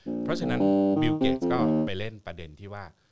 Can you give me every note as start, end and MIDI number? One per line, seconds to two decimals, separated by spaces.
0.06 0.36 34
0.41 0.59 35
0.60 0.91 43
0.96 1.15 51
1.21 1.34 48
1.42 1.57 41
1.58 1.84 39